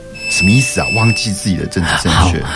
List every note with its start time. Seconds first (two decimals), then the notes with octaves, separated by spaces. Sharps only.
0.17 E7
0.75 E7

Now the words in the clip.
什么意思啊？忘记自己的政治正确？